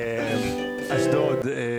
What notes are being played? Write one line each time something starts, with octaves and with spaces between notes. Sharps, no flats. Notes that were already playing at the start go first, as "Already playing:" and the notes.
G5
G3 B3 D4 G#5
G5
D5
D5
C3 E3 G3 C#5
C5